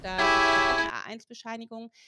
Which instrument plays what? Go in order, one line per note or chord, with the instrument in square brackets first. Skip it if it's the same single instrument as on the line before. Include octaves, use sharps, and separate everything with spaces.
[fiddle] E4 G#4 [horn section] G4 C#5 E5 [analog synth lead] G#6